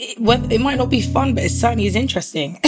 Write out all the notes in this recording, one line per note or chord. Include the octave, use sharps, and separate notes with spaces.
F1 D3 G#3 B3
F2 B2 C#4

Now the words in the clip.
well, it might not be fun, but it certainly is interesting.